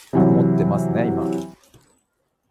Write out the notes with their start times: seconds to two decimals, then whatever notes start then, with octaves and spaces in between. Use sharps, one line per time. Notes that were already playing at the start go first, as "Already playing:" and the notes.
0.13 C3 E3 F#3